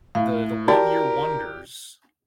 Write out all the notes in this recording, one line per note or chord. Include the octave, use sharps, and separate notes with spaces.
A2 F5
E4 F#4 G4 A#4 D5 A5